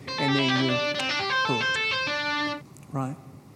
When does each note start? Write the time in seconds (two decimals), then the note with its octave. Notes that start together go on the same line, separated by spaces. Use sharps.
0.08 C5
0.18 A4
0.28 G4
0.38 E4
0.48 G4
0.55 D4
0.59 E4
0.68 D4
0.95 D4
0.99 C4
1.09 D4
1.20 G4
1.30 C5
1.45 A4
1.61 C5
1.76 A4
1.91 C5
2.07 D4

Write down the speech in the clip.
and then you're hooked. Right?